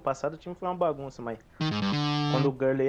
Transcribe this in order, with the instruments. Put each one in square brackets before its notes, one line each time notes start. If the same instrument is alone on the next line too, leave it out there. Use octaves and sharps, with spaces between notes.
[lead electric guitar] D#3
G#2
G2
D3